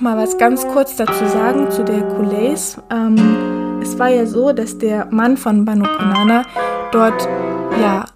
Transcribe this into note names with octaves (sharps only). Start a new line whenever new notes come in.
F#4
C4
F#3 G#3 G4 G5 E6
F#3 A#3 D4 G#4 C5 A#5
D#4
F#3
C6
F5
F3 G#3 B4 F5 D6 G#6
F#3 D#6
C3 F3 B3 E4
C2 D#4 F4 C#5